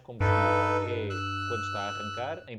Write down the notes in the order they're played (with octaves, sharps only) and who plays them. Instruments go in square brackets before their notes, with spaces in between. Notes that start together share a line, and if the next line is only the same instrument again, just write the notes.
[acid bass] G2 [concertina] D#4 A4 B4
[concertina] E6 F#6